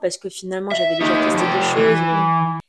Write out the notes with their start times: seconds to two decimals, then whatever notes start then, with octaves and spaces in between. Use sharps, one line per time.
0.72 E5
1.01 D#4 G4
1.34 F2 G4
1.76 E3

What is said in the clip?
Parce que finalement, j'avais déjà testé des choses, mais, mm.